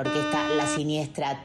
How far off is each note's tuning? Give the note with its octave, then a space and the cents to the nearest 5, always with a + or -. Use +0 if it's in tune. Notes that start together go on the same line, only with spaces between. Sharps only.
D4 +40